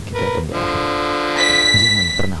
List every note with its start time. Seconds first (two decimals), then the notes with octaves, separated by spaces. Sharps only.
0.14 A#4 B4
0.52 D3 F3
1.39 B6